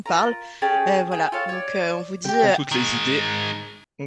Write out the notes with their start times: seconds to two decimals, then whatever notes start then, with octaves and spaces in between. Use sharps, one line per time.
0.06 F4 A#4 A#5
0.62 C#4 G4 G#4 A5
1.12 G#4 G5
1.32 F4 A4 C#5 F5
1.49 C#5 D5
2.24 G4 G5
2.71 D#3 G#3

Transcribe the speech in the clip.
parle. Voilà. Donc on vous On dit prend toutes les idées, on